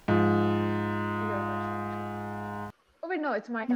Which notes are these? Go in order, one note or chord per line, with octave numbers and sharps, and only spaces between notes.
G#2 F3 F4